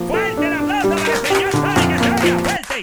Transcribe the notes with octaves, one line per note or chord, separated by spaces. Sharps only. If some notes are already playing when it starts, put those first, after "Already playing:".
Already playing: F3 A#3
A4
D4
D4
G3
A#4
G4
D3
F2
A#3
F3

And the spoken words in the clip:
Fuerte el aplauso para el señor Sari, que se vaya, fuerte.